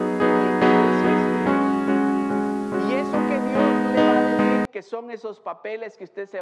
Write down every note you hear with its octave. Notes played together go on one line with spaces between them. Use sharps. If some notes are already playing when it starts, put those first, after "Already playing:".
Already playing: F#3 B3 D#4 G#4
F#3 B3 D#4 G#4
F#3 B3 D#4 G#4
F#3 B3 D#4 G#4
G#3 C#4 F#4
G#3 C#4 F#4
G#3 C#4 F#4
G#3 C#4 F#4
G#3 B3 D#4
G#3 B3 D#4
G#3 B3 D#4
G#3 B3 D#4